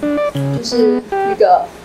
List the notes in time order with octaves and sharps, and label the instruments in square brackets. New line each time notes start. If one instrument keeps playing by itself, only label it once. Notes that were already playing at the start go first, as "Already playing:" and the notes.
[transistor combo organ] D4
D5
C#3
B3
G4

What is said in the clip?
就是那个